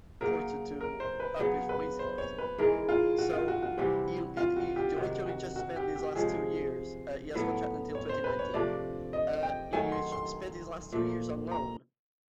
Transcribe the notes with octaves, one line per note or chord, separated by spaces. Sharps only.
C#3 F#3 A#3 A#4
A#4
C5
B4
C#3 F#3 B3
B4
C5
C#5
B4
G#2 E3 G#3 A#4
F4
F#4
F4
F#4
F#4
C3 E3 G3 C4 F#4
F4
F#4
G4
C3 D#3 F#3 F#4
F#4
F#4
G4
G4
C3 F3 G#3 C#4 G#4
A2 F#3 B3
C#5
C5
B4
C#5
C3 F3 A3 D4 D5
D#5
G5
D#3 F#3 A3 G#5
C6
C6
A#2 F3 A3
A#5